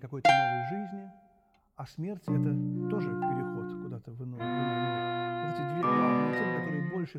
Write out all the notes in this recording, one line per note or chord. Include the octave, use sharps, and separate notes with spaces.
F5 G5
C3 F#3 D4
F4
G5
B2 F4
B2 G#3 B3 D5 D6
F3 A#6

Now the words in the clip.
какой-то новой жизни– а смерть– это тоже переход куда-то в в иной мир. Вот эти две главные темы, которые больше